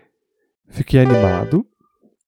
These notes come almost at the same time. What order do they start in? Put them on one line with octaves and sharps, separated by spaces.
G4 B4 D5